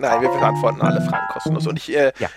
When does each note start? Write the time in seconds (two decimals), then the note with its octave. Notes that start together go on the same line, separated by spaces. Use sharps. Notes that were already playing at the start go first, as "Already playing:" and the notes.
0.09 F5 F#5 G#5 A#5 B5 D6
0.24 F4 C5 C#5 F5 A#5 B5
0.38 D3 F4 G#5 A#5
0.82 C3 D#3 F3 B3 E5 F#6
1.12 G5 A5 B5 E6 F6 G#6
1.46 D#3 E3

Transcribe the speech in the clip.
Nein, wir beantworten alle Fragen kostenlos. Und ich, äh, Ja.